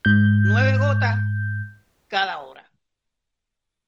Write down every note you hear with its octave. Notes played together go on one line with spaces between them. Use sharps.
G#2 G6